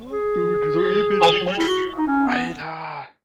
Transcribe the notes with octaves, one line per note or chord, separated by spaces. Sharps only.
G#4
E4
F#4
D#4
C#4
B3